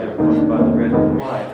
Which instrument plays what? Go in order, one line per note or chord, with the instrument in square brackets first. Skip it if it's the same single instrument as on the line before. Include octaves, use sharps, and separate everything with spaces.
[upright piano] F1 D#2 D#3 A#3 [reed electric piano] D#4
[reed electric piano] D4
[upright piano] F1 D#2 D#3 A#3 [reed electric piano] B3
[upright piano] F1 D#2 D#3 A#3 [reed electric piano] B3